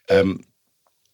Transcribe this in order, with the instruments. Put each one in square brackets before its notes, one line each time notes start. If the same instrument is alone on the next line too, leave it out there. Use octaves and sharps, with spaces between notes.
[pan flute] B4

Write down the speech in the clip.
Um,